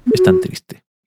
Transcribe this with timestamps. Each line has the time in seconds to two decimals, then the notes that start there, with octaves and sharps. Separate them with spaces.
0.06 B3
0.12 A4
0.17 F#4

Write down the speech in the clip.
Es tan triste.